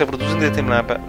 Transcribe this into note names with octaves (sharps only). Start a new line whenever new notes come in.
G#2 C5 D5